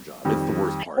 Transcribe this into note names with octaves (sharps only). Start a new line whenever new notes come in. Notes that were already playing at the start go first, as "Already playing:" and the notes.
F2 D#3 G3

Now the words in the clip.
job. It's the worst part,